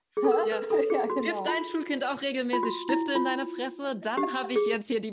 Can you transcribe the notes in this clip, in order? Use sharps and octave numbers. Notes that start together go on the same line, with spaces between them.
G#4
A4
A#4
B4
A4
G#4
F#4
F4
F4
F#4
E4
F4
G4
G#4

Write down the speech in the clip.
Ja. ja genau. Wirf dein Schulkind auch regelmäßig Stifte in deine Fresse, dann habe ich jetzt hier die